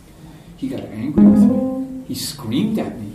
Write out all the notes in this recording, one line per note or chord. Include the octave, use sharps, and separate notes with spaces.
G#3
C4
G#3
B3
C4